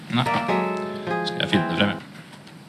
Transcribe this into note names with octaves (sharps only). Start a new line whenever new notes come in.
A#3 A#4 D5 E5
F#3 G#3 A4 E5
F3 G#4
E3 C4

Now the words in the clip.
Nei. Skal jeg finne det frem? jeg.